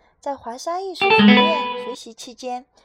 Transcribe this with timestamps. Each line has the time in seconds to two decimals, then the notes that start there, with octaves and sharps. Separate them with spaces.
1.02 G4
1.10 A4
1.19 G#3
1.28 B3
1.37 B4